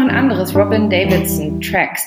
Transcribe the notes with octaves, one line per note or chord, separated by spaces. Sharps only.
G2 E3 G3 D4
G2 G3 D4
E2 E3 G3 E4